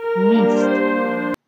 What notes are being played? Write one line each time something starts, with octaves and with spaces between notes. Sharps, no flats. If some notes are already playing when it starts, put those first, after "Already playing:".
Already playing: A#4
G3 A#3 D4
C5
F3 A#3 D4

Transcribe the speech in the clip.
نیست.